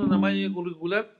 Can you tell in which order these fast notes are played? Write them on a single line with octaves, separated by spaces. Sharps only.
C#4 G#3 G3 D4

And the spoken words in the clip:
una malla curricular